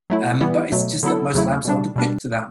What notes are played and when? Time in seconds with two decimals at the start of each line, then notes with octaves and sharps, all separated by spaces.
0.10 F#3 A3 E4
0.41 E3 G3 B3 E4
0.72 B2 F#3 A3
1.03 D3 F#3 B3 E4 A4
1.34 E2 C#3 F#3 A3 E4
1.65 B2 G3 D4
1.96 B2 G3 D4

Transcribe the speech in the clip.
Um, but it's just that most labs aren't equipped to that.